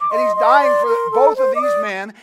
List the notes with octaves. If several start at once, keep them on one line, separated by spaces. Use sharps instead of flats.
D6
D#5 C6
D#5
D5
A#4
A4
C5
D#5 D6
D5 D#6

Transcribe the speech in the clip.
And he's dying for both of these men.